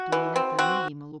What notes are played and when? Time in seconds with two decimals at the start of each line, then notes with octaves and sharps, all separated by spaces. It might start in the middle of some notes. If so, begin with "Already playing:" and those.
Already playing: F#4
0.12 E3
0.36 C4
0.59 C4 F#4